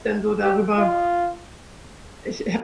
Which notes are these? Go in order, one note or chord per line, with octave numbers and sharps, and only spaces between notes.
G4
F4